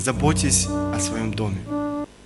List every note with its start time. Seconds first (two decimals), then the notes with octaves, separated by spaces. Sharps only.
0.12 B1 F#2
0.64 F#2 D4
1.09 A1
1.68 D4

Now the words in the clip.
заботьтесь о своем доме.